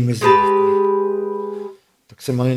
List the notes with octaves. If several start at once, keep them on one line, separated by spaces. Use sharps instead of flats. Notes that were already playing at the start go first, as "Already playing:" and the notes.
G#3 G4 B4 A5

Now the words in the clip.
mezi lidmi. Tak jsem ani